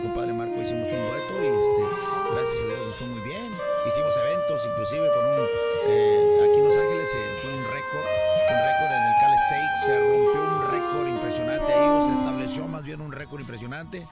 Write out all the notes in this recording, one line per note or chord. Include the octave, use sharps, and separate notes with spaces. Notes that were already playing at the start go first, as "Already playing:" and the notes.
Already playing: F4
D#4
C5
G#4
G4
A#4
C5
D5
D5
A#4
G#4
C5
D#5
G5
G#5
G5
G#4
G4
F4
D#4
D4
C4